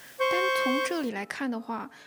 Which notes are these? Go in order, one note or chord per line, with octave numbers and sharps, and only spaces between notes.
C5 C#6 G6